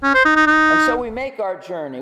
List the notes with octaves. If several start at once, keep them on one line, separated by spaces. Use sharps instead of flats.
C#4
C5
D#4
D#4
D#4